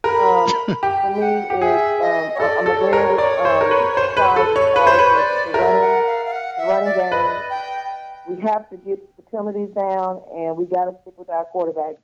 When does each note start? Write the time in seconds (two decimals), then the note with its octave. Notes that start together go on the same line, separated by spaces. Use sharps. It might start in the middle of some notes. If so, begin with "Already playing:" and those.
0.04 A#4 B5
0.83 G4
1.13 G5
1.22 F#5
1.50 G4
1.61 G#4 E5
2.01 D#5
2.35 C#5
2.40 A4 D5
2.66 A4
2.79 C#5
2.89 A#4 C5
2.97 C#5
3.18 C#5 D5
3.45 C5
3.61 A#4
3.71 B4
3.97 C5
4.17 B4
4.36 A4
4.56 C#5
4.76 B4 C#5
4.87 C5
4.99 B4
5.15 D5
5.54 A#4 E5
5.80 F#5
6.06 F5
6.25 F5
6.32 F#5
6.58 E5
6.85 D5
7.11 B4 D#5
7.50 G5